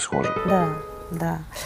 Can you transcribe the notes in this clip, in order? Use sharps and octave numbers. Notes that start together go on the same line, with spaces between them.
B4
D#5
A4
D#5
G#4